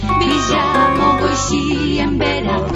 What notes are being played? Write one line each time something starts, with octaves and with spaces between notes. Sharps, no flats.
F#4
C4 D#5
F#4
C4 C#5
F#4
C4